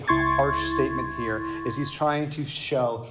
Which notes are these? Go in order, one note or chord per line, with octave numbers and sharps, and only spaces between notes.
C#2 E4 C6 C#6 G#6 A6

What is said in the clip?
harsh statement here is he's trying to show